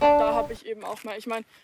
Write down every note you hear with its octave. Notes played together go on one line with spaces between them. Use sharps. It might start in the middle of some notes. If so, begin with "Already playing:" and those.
D4